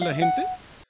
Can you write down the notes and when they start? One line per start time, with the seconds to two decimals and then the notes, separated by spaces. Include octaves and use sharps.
0.01 F5
0.12 E5
0.22 F#5